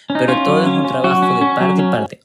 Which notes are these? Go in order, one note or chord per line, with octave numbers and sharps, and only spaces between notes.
C#4
D#4
C#4 F4
F#3
C#4
C#4
F#3 F#4
C#4
C#4
F#3
C#4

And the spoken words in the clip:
pero todo es un trabajo de parte y parte.